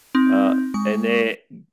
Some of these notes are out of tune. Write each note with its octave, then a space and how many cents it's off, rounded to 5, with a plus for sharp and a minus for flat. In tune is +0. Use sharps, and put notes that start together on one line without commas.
C4 +0 D#4 +10
G#3 +0 C#6 +20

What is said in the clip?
uh, and they're